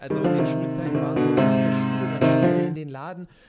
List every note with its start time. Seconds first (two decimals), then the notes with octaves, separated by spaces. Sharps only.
0.10 D#3 G3
0.24 D3 F3
0.38 C3 D#3
0.86 D3
0.95 C3 D#3
1.16 B2 D3
1.37 G#2 C3
2.21 C3 D#3
2.43 D3 F3